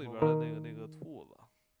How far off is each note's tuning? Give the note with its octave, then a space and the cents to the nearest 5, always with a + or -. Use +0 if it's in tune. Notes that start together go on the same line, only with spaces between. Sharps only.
D#3 +0 A#4 +0